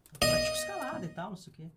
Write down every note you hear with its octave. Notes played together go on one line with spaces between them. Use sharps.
D#5